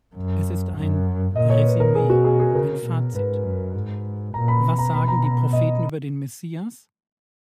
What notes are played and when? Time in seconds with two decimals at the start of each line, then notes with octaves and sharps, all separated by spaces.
0.16 F#2
0.76 F#2
1.35 A#2 D#5
1.50 C#5
1.65 B4
1.80 A#4
1.95 B2 G#4
2.10 F#4
2.25 G#4
2.40 G#4
2.55 C#3 A#4
2.84 B2
3.15 G#2 B4
3.44 F#2
3.74 G#2
4.34 A#2 A#5
4.48 B5
4.64 B2
4.79 A#5
4.93 B5
5.08 A#5
5.24 A#5
5.53 D#5